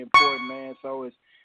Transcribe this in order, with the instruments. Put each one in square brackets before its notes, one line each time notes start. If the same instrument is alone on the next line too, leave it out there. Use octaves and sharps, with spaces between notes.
[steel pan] C#6